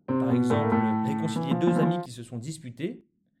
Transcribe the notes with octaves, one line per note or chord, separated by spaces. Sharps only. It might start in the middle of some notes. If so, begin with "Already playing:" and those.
C3 C4
B2 B3
A2 A3
A#3
A2 A3
E3
F3
F3
E3
F3